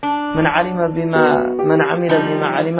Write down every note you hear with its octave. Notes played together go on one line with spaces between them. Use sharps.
D4
B3 F#4
G4
F3 G3 D#4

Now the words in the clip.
من علم بما من عمل بما علم